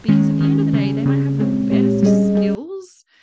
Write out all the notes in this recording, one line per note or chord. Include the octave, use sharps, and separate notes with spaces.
D#3 G#3 C#4
D#3 G#3 C#4
C#3 G3 C#4 G#4
C#3 G3 C#4 G#4
A#2 G#3 C4 G4 C#5
A#2 G#3 C4 G4 C#5
G3 C#4 G#4 D#5
G3 C#4 G#4 D#5